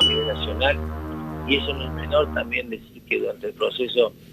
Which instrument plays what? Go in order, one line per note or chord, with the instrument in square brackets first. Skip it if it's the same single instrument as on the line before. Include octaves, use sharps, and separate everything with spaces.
[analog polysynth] D#2 [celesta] F#7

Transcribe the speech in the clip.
a nivel nacional. Y eso no es menor también decir que durante el proceso